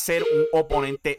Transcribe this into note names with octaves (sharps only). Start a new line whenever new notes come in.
G#4
A#4
G#4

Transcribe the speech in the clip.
ser un oponente